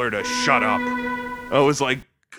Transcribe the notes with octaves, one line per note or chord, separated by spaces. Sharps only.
B3 B4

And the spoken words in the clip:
her to shut up. I was like,